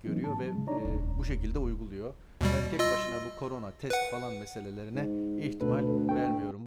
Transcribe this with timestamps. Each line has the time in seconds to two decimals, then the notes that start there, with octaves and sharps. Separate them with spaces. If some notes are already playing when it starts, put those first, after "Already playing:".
0.05 E3 F#3 A#3 C4 C#4 D#4
0.24 G#2 A5
0.42 F#3
0.55 C#3 G#3
0.67 D4 D#4 C#5 D5 A#5
0.85 D#1 C#2
2.41 D#2 B2 G3
2.79 F4 D#5 E6
3.90 B4 F#5
4.95 G#2
5.61 D2 B2 A4 B4
6.09 A3 G5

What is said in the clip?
görüyor ve e, bu şekilde uyguluyor. Ben tek başına bu korona test falan meselelerine ihtimal vermiyorum.